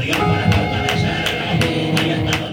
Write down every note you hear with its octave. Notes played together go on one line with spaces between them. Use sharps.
C2 G#4 F5 F#5 D#6 E6 D#7
A2 D#3 B3